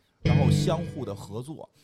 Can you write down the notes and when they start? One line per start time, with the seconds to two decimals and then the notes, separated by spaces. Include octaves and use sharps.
0.25 G2 D3 E3